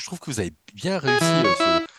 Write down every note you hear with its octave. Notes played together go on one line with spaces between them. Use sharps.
G#4
E3
C#5
E4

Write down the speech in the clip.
Je trouve que vous avez bien réussi euh, ce,